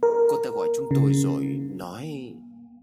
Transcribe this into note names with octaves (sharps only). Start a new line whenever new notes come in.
A#4
C#3